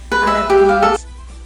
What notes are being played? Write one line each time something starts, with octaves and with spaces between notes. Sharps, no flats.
B4
E5
G4
F5
A4